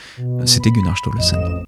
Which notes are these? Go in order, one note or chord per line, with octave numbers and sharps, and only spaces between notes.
B2
B5
A1 F2 D#5 E7